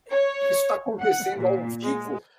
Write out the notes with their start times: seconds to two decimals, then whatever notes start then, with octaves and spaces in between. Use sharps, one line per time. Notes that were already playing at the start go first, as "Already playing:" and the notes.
0.10 C#5
1.00 F#5
1.38 A#2
1.82 G#3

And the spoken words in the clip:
Isso está acontecendo ao vivo